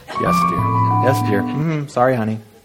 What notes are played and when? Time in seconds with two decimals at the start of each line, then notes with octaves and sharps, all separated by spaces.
0.15 C#6
0.26 F3 D6
0.42 C#6
0.58 A2 B5
0.75 B5
0.90 D4 F#5
1.21 B3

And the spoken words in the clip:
Yes, dear. Yes, dear. Mm, sorry, honey.